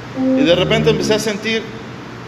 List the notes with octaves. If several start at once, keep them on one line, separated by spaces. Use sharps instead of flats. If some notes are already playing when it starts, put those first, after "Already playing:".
C4
D#2
C#2